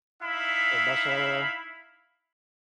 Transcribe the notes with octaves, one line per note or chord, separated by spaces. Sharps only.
D#4 E4 E5 F5 B5